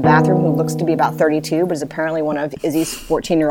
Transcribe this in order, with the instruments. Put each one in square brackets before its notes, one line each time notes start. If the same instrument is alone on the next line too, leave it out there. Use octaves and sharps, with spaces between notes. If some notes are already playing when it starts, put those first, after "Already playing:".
[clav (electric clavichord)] D#3 B3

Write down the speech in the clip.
bathroom who looks to be about 32, but is apparently one of Izzy's 14 year